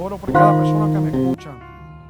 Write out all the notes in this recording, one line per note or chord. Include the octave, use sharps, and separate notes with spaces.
C3
D#3 F4 C5 F5 C6
C3